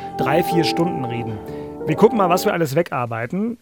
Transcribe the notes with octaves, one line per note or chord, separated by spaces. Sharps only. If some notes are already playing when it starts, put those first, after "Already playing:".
Already playing: F1 G4
E2 G4
E3 A4
F1
D2
D3
F3 A#4
C#5
G4 A#4
A3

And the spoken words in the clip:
drei, vier Stunden reden. Wir gucken mal, was wir alles wegarbeiten.